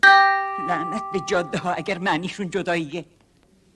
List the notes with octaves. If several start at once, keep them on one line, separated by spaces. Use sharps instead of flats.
G4 G6 A#6 B6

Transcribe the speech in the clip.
لعنت به جاده ها اگر معنیشون جداییه.